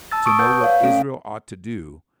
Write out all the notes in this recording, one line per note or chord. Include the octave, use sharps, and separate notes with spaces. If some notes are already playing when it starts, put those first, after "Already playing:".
A5 E6 A6
A5 C#6 D#6 D7
B4 F#5 G6
C#5 D5 F5
A3 C#4 A4 D7